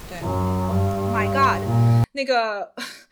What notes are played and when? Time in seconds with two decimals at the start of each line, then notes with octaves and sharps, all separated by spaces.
0.21 F#2
0.69 G2
1.64 A#2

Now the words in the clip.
嗯对，My God，那个